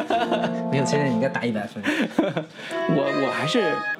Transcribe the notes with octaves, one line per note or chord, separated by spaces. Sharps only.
F3 A3 A#3 F4
E4 F#4
C5 D#5
D#5 G#5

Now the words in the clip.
没有缺点，你应该打一百分。我我还是